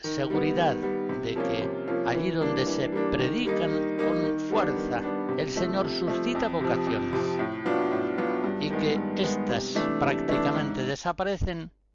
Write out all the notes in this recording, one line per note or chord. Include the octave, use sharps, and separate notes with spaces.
D#3
G3 B3
D#3
G3 B3
C3
F3 A#3 C#4 F4
C3
F3 A#3 C#4 F4
E3
G3 A#3 D4
E3
G3 A#3 D4
D#3
G3 A#3 D#4
D#3
G3 A#3 D#4
D#3
G3 B3 D4
D#3
G3 B3 D4
C3
F3 A3
C3
F3 A3
F2
C3 F3
F2
C3 F3
A2
F#3 B3 D4 F4
A2
F#3 B3 D4 F4
G2
D#3 G#3 B3
G2
D#3 G#3 B3
C3
E3 A3 D4
C3
E3 A3 D4
G#2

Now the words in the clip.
seguridad de que allí donde se predican con fuerza, el Señor suscita vocaciones y que éstas prácticamente desaparecen